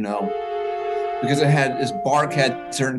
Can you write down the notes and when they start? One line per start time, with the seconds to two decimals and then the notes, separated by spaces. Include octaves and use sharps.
0.10 F#4 G#4 A4 F5
2.23 F3 D4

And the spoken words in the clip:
know, because it had its bark had certain